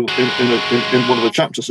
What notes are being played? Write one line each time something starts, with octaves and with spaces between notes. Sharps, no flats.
G#3 F#4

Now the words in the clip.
in in, a, in, in one of the chapters.